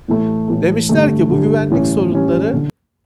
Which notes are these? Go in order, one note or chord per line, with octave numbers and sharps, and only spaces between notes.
A2 E3 A3
A2 E3 A3
G2 D3 A3
G2 D3 A3
A2 E3 G3 C#4
A2 E3 G3 C#4
D3